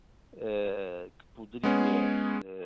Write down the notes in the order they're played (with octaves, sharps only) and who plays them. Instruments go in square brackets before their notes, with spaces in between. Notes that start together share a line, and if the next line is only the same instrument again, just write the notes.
[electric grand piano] G#3 B3 C#4 G#4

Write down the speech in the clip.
que poderia